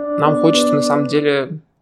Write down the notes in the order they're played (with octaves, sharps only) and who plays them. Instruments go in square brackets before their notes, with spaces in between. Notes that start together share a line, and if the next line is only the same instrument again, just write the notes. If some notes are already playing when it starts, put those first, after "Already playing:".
Already playing: [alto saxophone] D4
[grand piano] B3
B3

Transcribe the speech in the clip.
нам хочется на самом деле